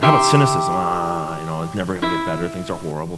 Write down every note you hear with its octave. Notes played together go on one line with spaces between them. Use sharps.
D#4 G4 E5 C6
E4 E5